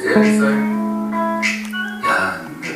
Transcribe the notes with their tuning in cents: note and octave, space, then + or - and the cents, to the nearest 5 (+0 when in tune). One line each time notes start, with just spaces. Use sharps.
G#3 +45